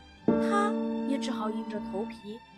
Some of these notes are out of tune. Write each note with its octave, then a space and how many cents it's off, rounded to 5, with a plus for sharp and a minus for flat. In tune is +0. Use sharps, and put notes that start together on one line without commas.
A#3 -45 D4 +0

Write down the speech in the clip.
他也只好硬着头皮